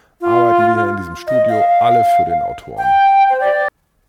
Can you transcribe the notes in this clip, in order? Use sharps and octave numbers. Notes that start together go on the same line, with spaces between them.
F4
D#5
F5
G5
C5
D5